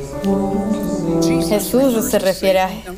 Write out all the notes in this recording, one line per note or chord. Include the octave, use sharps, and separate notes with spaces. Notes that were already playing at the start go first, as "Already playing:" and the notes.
Already playing: C#3
D4
G3
C#3
A3 D4
G#3
D4
F3
F#3
E3
G4
G4
D#4
B3
B3